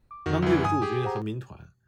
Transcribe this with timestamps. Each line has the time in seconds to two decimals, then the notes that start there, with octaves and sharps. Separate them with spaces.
0.11 D6
0.26 F2 D3 D#3 F#4
0.42 C2 E3
0.64 G2 G#5 D#6
0.82 G4 G#4 D#6
1.04 C5 F#5 A#5